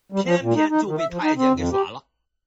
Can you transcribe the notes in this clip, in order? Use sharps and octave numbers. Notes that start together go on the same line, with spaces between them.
G3
F3
A#2
D#4
D#4
D#3
E5
F3
D#4
C4
F2
G4